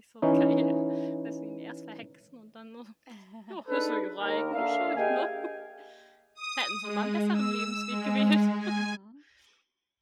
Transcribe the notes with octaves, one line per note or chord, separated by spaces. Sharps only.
E3 C#4 D#4
D4 D#4 G#4 A4 B4
D#2 A#4
D3 A#3 D4 E5 F5
G4 G#4 D#5 F5 G5 G#5
D#6
G#3
E6
G#3
G#5